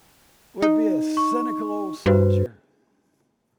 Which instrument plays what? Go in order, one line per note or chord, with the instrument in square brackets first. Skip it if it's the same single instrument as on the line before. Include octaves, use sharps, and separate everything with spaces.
[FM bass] D#4
[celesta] C#6
[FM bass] G2 [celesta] F#4 B4 C5